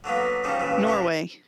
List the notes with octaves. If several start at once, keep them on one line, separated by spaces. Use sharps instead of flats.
D3 F#3 A#3 B3
C#2 C#3 F3 G3 D#4
G2 A#2 C#3 E3
D4 G4 A#4